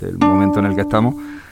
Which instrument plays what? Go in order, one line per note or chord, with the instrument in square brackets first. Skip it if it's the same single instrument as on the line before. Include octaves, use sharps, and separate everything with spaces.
[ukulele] D4